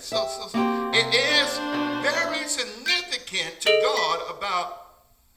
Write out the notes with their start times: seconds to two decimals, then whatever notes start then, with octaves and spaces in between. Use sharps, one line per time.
0.12 G4 E5
0.54 A#3 C4 F#4 G4
0.93 C3
1.29 D4 C5
1.72 B2 B3
2.86 G6 D7 F7
3.66 G#4 A4 D#5 D7 F7
3.97 B6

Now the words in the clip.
So, so, so it is very significant to God about